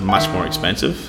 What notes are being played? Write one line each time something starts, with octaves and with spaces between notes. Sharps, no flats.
F#5
D#3 E5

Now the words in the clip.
much more expensive.